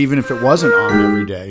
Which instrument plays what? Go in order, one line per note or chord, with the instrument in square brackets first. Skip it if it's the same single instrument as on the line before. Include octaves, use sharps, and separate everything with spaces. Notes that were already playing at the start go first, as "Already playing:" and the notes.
[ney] C5
A#4
[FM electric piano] G#2 B6 [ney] G4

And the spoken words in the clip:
even if it wasn't on every day.